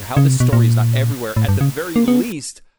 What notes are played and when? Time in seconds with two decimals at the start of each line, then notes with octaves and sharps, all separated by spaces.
0.17 C#3
0.28 C3
0.40 B2
0.53 A#2
1.36 A2
1.48 G2
1.61 C#3
1.96 A#3
2.08 B3